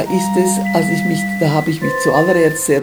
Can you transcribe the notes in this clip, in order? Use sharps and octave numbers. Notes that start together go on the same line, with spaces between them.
G3 F5 A#5
B6
B4 C5 C6 A6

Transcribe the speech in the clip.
ist es, als ich mich, da habe ich mich zuallererst sehr